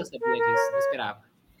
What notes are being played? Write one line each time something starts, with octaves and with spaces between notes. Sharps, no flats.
A#4
A#4
C#5
C#5